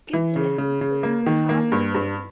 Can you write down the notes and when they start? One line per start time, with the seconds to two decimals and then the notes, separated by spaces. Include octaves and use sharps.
0.13 E3
0.36 C#3
0.58 C#3
0.81 C#3
1.03 A#3
1.26 D#3
1.49 A#3
1.72 G2
1.95 G2